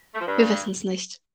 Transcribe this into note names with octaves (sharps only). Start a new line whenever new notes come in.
A3
F3
G2